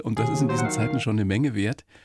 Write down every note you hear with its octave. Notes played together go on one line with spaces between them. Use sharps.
D#2 G#4
D#2
F#3 C5
F#5
D#3 F5
F5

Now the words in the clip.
Und das ist in diesen Zeiten schon eine Menge wert,